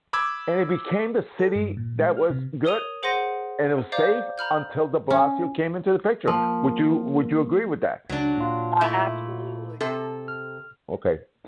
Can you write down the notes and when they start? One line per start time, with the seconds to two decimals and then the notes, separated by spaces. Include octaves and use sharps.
0.13 B5 D6 E6 G#6
1.39 A4
1.56 G2
1.77 A#2
2.00 G#3
2.17 F6
2.30 C3
2.65 A#4 C#5 D#6 D#7 F7
3.03 G#4 C5 F#5 C6 A#6 D#7
3.92 C5 D5 F5 A#5 D6 G6
4.38 A#5 B5 F6 G6
5.10 C#4
6.27 F3 A#3
8.09 C#2 F#3 D4
8.37 A#2 F4
8.81 G#2 A3 E4
9.81 C3 A4
10.28 F6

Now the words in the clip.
and it became the city that was good and it was safe until De Blasio came into the picture. Would you would you agree with that? Uh, absolutely. Okay.